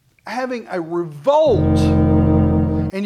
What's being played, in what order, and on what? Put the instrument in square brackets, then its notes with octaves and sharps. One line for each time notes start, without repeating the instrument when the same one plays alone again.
[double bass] F1 D#3